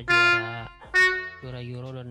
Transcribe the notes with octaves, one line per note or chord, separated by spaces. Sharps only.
F4
F#4